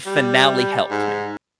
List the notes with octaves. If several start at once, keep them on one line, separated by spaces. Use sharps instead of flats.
G3
G#2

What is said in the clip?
finale helped me.